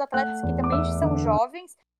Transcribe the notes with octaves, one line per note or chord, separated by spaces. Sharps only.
A3 F#5 F#6
E2
D6
E2 E5 E6
D3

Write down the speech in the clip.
atletas que também são jovens